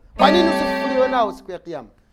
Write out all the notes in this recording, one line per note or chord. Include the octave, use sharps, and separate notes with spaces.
G3 A3 C4 G4 C#5 D#5 A5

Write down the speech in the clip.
Kwa nini usifufuliwe nao siku ya kiama